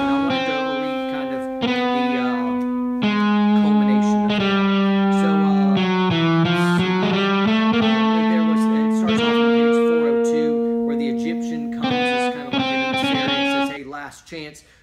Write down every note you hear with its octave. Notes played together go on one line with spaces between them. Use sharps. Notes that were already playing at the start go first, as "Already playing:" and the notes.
Already playing: C#4
C4
A#3
B3
G#3
G#3
G3
F#3
E3
F3
F#3
G#3
G3
A3
A#3
A3
A3
A#3
C4
B3
C#4
C4
C4
C#4
C4
C#4